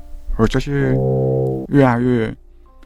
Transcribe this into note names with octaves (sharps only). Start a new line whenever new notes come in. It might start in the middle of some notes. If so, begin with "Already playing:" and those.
C2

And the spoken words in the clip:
我就是越来越